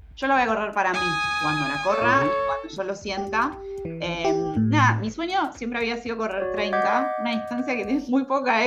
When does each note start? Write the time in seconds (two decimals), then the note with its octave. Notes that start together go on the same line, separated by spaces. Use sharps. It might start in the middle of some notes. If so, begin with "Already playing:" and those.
0.94 G#5 D#6
1.91 A4 C#5
3.17 G4
3.85 E3
4.24 G4
4.57 A2
6.38 F#4 C#5 D5
6.73 D#5 F#5 D6 G6 G#6 B6